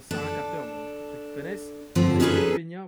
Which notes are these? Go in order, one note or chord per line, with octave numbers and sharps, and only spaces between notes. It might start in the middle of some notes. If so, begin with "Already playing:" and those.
D4 A4
G2 D3 F3 C4
B3 C#4 D#4 G#4 A4 B4